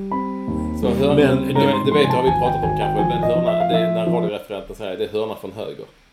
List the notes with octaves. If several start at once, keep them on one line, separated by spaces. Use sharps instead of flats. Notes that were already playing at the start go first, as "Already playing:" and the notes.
Already playing: G3
C4 B5
D#2
G3
C4
G#2 A#5
C6
F3 C6
G#5
A5
G#1 G#5
G5
G#1 G#5
G5
F3 G#5
D#5
F3
E5
F5
F3 E5
F3